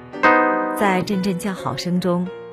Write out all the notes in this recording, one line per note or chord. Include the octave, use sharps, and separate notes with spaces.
B3 D#4 C5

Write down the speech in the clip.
在阵阵叫好声中，